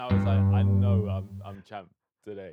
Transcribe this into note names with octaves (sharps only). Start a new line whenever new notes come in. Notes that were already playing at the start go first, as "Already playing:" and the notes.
G2